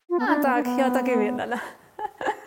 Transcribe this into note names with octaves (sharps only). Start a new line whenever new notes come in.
F4
B3
D4
B3
D4
B3